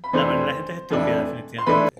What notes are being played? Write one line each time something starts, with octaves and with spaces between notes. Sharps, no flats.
B5
F2 E3 A3 D4 C5 C6
F2 E3 A3 D4
C6
E3 A3 D4 B4 B5